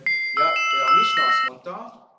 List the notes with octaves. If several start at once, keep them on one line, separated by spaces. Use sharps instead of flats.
C7
E6
E7
F#7
E6
A#6
A#6